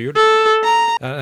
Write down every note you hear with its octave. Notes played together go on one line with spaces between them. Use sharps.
A4
A#5